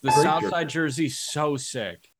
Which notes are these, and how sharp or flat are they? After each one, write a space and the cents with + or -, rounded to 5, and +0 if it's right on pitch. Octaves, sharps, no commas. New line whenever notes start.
A5 -30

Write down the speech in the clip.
The Great Southside jersey. jersey so sick.